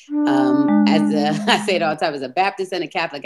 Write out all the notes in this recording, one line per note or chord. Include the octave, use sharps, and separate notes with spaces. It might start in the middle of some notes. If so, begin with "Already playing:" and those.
D4
G#3